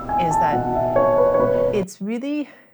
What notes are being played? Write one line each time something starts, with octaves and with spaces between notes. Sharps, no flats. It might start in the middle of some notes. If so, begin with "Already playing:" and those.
Already playing: B2 E6
G#5
A5
B2 F#5
E5
C#5
B4
C#5
B2 B4